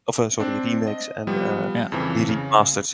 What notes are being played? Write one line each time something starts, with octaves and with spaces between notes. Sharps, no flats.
C4 D4
D#5
F3 G3 B3
F2 C#3 E3 C4
C#3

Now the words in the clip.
Of eh, sorry, remakes en eh, Ja. die remasters.